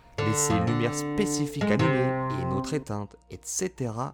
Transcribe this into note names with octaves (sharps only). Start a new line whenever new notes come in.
D3
F2
D3
G#3
C3